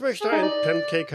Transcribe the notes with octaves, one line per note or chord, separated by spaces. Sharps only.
G#4
D#4
D5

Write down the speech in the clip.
möchte ein Pancake